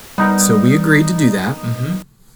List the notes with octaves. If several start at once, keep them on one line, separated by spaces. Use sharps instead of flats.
G3 B3 D#4 A#4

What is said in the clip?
So we agreed to do that. Mm-hmm.